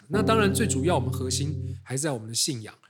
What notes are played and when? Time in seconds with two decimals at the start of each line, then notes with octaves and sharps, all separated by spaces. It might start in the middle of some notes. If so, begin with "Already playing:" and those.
0.13 F#2 C3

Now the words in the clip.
那当然最主要，我们核心还是在我们的信仰，